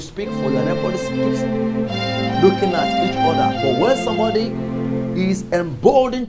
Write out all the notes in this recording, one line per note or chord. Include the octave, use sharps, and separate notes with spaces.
D3 A3 C4 C5
C3 A3 C4
A2 G3 C4 F5
G5
A2 G3 C4 F5
G5
A2 F3 A3 F5
C3 F3 A3 C4